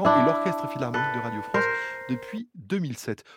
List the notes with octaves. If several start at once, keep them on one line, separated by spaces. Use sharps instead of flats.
D4 E4
A4 B4
A#4 C5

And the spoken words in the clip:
ans, et l'Orchestre Philharmonique de Radio France depuis 2007.